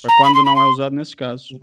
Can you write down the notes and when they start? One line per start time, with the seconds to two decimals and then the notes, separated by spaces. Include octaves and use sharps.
0.08 A#5
0.24 B5
0.34 C6
0.45 B5
0.56 C6